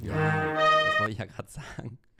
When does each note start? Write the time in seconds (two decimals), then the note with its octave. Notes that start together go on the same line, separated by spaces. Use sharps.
0.11 D#3
0.58 D#5